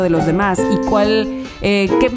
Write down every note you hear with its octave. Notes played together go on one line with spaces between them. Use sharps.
F#3 G3 F5 F#5
C4 A4
A#3 E4 G#4 A#4 B4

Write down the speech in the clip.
de los demás. Y cuál, eh, qué,